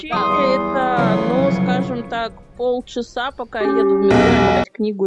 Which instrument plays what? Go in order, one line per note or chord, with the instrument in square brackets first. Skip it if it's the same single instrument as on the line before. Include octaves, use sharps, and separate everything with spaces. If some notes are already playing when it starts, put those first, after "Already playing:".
[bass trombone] E2 [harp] G3 [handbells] C6 D#6
[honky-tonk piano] C#3 B3 [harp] E3 F#3
[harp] F1 C#4 C#5
[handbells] C#4 G4
[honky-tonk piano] B1 E2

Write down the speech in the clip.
самообучение это, ну, скажем так, полчаса, пока я еду в метро, я могу дать книгу